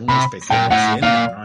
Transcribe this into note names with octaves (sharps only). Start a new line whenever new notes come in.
C3 B5
A#2 G5
A2 F#5
A#2 F5